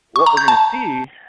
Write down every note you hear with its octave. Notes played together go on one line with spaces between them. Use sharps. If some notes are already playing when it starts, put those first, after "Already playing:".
C#6
A#5
G6
A5